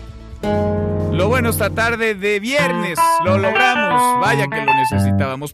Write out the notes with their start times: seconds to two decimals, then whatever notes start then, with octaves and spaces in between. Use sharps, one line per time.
0.43 F#1 D#3 F3 G#3
2.59 F3
2.97 E4
3.26 G#2
3.43 A3
3.55 G4
3.75 D4
3.91 B3
4.25 C#3
4.52 A3
4.68 A5
4.92 G2